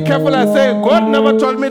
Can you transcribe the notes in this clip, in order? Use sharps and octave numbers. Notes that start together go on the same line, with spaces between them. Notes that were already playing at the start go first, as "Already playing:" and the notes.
Already playing: D#3
G#3
A3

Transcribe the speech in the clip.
careful. I say, God never told me